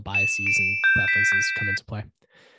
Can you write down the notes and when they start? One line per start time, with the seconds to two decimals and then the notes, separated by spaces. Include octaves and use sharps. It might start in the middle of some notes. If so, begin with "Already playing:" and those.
0.15 E7
0.47 D7
0.84 G6
1.08 B6
1.32 G6